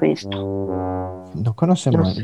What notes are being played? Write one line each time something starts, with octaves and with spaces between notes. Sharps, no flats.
G2
F#2